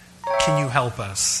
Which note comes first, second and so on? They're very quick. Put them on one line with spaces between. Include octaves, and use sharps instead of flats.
A#5 C#5 G5 E5 C#6